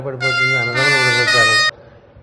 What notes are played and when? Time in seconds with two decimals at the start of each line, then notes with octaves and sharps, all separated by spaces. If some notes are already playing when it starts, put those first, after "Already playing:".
0.22 F5
0.75 D4
1.27 D#5